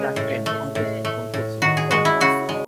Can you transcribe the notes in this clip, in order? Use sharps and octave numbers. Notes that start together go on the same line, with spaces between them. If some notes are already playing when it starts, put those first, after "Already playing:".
Already playing: C#3 G#3
A2
A3
A2
A3
A2
D#3 F#4
G#4
G#3 F#4
E4
C#3 F#4
G#3